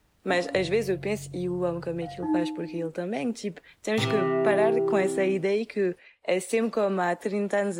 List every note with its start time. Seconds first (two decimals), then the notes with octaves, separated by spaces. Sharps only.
0.30 C#4 F5
0.54 F#1
2.02 F5
2.22 D#4
3.98 C3 E3